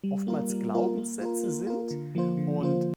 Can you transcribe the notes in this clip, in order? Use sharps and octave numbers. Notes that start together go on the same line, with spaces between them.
G3
A#3 F4 A#4
G3
A#3 F4 A#4
A#3
F4 A#4
A#3
F4 A#4
D3
F3 A#3 F4 C5
D3
F3 A#3 F4 C5